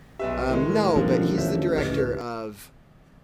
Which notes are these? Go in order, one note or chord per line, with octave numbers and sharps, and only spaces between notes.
B1 G4 B4 E5
A2 D#3 G#3
A1 B2 D3 F3 G3 A#3
D#2 D3 F3 C#5 E5
C#2 G#2 G4 B4 D#5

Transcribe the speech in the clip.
Um, no, but he's the director of